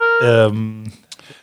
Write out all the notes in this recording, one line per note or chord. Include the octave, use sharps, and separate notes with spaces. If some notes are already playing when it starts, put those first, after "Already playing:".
Already playing: A#4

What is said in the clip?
Ähm,